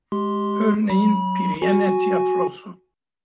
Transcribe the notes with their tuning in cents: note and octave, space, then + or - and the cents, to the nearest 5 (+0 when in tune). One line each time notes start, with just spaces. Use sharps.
G#3 +0 G4 +0 C6 +0
F#3 +0 B5 -30
F#4 +0 G#5 +0